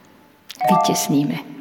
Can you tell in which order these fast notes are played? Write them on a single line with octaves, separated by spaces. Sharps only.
F#5 D#5 A5 D6 F5